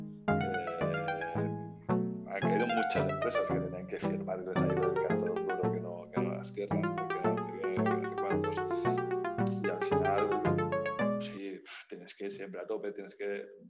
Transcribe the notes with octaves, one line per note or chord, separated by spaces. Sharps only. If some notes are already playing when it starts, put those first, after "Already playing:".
Already playing: D#3 G#3
F#2 D#3 G#3 F5
F#5
F#5
E5
F#2 D#3 G#3 D5
F5
G5
G#5
A2 E3 G#3
B2 F#3 A3
C3 F3 A3 G#5
G5
F5
F#5
F#2 D3 G3 E5
E5
D#5
D5
E2 C#3 F#3
G2 E3 G3
F2 C3 D#3 F#3 D5
A4
F#4
G4
A#4
G#2 F3 A3 G#4
G4
F#4
A#2 F#3 A3
B2 G3
G#2 E3 G3
F4
F#4
G4
A#2 F#3 A3 A4
G#4
F#4
A2 F#3 A3
G4
F#4
F#4
G4
F#2 D#3 F#3 G#4
A4
F#4
F4
B2 F#3 A3 F#4
G4
F#4
F4
A#2 G3 F#4
G#4
G4
F#2 D3 G3 G#4
G4
G#4
F#4
G2 D3 F3 G#3 F4
A4
C#5
C#5
B2 G#3 D5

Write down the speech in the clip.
mm. eh, han caído muchas empresas que tenían que firmar y les ha ido del canto de un duro que no, que no las cierran o que no sé qué, o que no sé cuántos. Y al final, sí, tienes que ir siempre a tope, tienes que